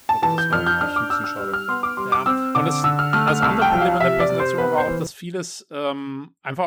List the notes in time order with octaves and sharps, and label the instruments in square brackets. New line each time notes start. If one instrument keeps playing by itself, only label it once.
[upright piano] A5
E3 A5
G6
F2 F6
G6
D4 F6
D6
D4 E6
F6
G3
F6
B3 C6
D6
G3 C6
D6
C4 E6
D3 D6
D3 E6
F6
A3 F6
F6
C2 E6
G5
F3
F5
C3 E5
D5
C3
C5
B3 B4
C5
E3